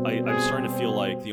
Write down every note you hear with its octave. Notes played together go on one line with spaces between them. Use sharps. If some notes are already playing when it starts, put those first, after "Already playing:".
Already playing: B2 G3 C4
G#4